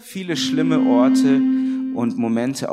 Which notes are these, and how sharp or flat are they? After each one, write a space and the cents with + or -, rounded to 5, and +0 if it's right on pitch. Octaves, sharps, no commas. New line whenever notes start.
A3 +15 C4 +0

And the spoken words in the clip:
viele schlimme Orte und Momente